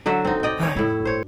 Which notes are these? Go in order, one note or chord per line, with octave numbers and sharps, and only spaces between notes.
D3 F#3 F#4 E5
C4 D#4
D5 D#5 G5
C#5
A2 E4
C5 C#5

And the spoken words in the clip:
ay,